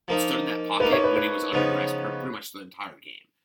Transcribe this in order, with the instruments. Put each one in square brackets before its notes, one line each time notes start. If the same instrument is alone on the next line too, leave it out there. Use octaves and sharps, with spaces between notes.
[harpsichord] F3 A#3 D#4
[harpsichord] F3 A#3 D#4 [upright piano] B4
[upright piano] C#5
B4
B4
[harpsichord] C#3 F3 B3 D#4